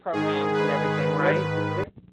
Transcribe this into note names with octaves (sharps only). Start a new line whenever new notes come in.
G#2 D#3 G#4
B4
G#2 D#3 B4
B4